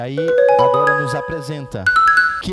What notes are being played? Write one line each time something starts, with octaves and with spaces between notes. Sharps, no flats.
B4
B4
C#5
G#5
B5
D#6
G#6
F#6
E6
G#6
F#6